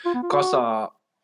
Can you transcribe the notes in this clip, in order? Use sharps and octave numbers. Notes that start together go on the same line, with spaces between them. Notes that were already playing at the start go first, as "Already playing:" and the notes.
F4
B3
F4
F#4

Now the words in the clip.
kasaa